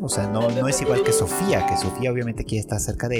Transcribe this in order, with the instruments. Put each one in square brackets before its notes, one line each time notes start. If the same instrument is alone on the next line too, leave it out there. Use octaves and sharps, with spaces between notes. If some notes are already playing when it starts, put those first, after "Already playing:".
[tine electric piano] G3 B3 D4
[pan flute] D5
C5
[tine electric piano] G3 C4 F#4 [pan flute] C5
[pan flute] A4
G4
A4
[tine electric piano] C3 G3 D4 F#4
[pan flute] G5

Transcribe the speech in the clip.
O sea, no, no es igual que Sofía, que Sofía obviamente quiere estar cerca de